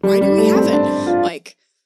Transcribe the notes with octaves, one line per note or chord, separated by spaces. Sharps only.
G3
G3
A3
C4
D4
F4